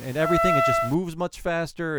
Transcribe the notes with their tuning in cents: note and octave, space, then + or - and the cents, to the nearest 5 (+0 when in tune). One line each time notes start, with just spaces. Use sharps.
E5 +20